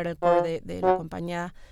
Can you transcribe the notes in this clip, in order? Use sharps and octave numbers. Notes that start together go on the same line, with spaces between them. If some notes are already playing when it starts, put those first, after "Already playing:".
F3
F#3